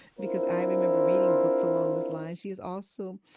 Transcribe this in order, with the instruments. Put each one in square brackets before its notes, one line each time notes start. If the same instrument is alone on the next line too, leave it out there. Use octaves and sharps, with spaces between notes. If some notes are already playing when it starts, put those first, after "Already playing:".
[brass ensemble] C4 D4 E4 F4 A#4 C5